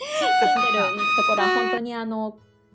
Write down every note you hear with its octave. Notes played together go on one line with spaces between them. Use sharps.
F#5
D#6
D#6
F#4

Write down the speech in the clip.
住んでるところは本当にあの、